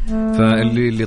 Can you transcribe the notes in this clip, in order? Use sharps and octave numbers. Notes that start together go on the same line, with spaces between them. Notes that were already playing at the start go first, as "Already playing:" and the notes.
A3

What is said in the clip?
فاللي اللي